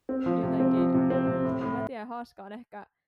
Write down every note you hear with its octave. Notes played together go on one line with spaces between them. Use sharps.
C4
F3
C3
C4
F3
C3
C4
C3
A2
A2